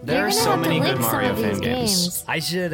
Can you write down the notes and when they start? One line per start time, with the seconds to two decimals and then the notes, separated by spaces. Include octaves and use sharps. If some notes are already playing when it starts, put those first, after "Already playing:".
0.10 B3
0.39 C3
0.68 E3
0.96 C3
1.25 E4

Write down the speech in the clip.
there You're are so have to many link good mario fan these games I should,